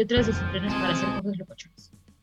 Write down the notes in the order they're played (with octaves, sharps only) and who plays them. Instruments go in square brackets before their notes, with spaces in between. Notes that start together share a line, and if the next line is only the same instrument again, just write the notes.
[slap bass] F2 D#3 A#3 [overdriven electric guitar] F3
[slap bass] B1 C#3 C4 [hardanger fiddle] G#3 A5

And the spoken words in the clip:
otras disciplinas para hacer cosas locochonas.